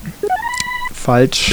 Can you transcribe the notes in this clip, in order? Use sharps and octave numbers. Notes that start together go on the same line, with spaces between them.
G#4
F#5
A5
A#5
B5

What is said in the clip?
Falsch.